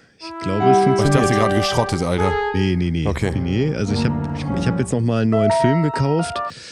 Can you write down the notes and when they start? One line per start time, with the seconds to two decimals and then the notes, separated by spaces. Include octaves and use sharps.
0.23 E4
0.60 G3 F#5
1.01 G4 D5
2.18 G#4 A4
3.16 B1 C3
3.86 F#1 D2 D3 A#3
4.44 C2 A#2 F3 C#4
5.32 E5
5.50 A#5
5.94 A#5
6.19 F5
6.35 D5